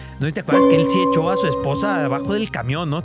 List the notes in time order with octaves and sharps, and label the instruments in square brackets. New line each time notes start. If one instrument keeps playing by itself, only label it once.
[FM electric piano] C#4 B4 C#5 C6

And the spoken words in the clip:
¿no te acuerdas que él sí echó a su esposa abajo del camión, ¿no?